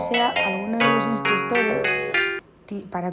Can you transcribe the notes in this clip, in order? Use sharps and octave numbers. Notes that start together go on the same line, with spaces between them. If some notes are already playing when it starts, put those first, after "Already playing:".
Already playing: F2
E5 F#5
F2 D#5 F5
C#3 B4 C#5
F#3 G#4 A#4
G4 A4
C#2
F#4 G#4
F4 G4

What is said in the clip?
sea, alguno de los instructores, para